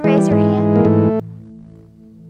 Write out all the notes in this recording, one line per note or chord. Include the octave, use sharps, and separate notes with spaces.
E3 G#3
G3
G#2 G#3
E3
A#3
G#2 A3